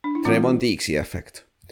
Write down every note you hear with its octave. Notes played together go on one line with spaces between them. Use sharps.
D4
E4
E3 G#3 C4 F4
F4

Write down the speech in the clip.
Trevon Deaksi efekt